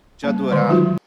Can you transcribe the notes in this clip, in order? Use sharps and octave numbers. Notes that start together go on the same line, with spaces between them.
G3 A#3
D3 D#3 G#3 B4 C5 C6
F#3 D#4 F4 F#4